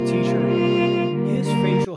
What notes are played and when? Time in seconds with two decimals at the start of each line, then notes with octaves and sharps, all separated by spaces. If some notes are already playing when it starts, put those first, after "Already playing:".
Already playing: C3 G3 A#3 F4
0.48 F4
1.13 D3 G3 A#3
1.45 A#3 A#4